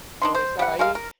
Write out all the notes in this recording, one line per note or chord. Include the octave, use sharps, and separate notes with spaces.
D4 D#4 C6
C5
G3 F#5
G#3 A#4 F5
A#4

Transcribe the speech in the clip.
por estar ahí.